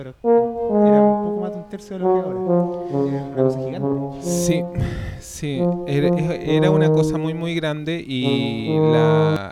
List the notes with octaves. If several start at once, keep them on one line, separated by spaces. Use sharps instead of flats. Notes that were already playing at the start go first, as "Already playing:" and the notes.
A#3
G#3
F#3
F3
C#3
C3
C#3
F3
F3
F3
D#3
C#3
D#3